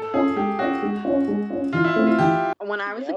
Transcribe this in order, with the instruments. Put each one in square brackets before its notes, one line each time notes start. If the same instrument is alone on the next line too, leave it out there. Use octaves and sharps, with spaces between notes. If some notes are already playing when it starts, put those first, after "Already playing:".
Already playing: [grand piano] A4
[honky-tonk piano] C#4 F4 [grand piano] G#4
[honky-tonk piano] G#3 [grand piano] G4
[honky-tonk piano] C#4 F4 [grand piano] F#4
[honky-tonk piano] G#3
C#4 F4
G#3
C#4 F4
[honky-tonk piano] E3 [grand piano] F4
[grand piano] E4
[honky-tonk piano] A3 C4
[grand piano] F4
[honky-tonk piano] E3 [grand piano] G4